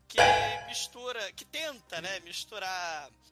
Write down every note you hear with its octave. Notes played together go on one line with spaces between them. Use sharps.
B4 F5 G5 G#5 B5